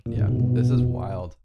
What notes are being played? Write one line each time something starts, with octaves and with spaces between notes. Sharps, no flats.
A#2
G#2
B2
B2